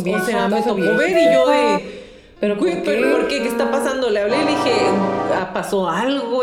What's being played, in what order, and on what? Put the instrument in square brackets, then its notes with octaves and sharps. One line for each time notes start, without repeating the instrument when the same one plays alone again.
[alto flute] F#4
A#3
G#5
B4
E5
D4
[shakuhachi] E4 [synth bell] G4 A4 G6
[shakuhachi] A#3
[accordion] A2 C#3 G3 B3 D#4 G4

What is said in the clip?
o sea, me tocó ver y yo de ¿Pero por, qué? ¿por qué? ¿Qué está pasando? Le hablé y le dije, ah, ¿pasó algo?